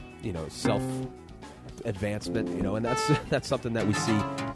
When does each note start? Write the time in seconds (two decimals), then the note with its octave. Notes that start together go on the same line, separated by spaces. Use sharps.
0.65 C3
2.26 F2
2.87 A4
3.80 D3 G3
3.93 E2 G#2 F4 G#4 A4 A5
4.07 F#2 C#3 F4 D5 B5 C6
4.19 E4 G#4
4.38 A#2 C#3 G#3 F4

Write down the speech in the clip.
you know self advancement. You know, and that's that's something that we see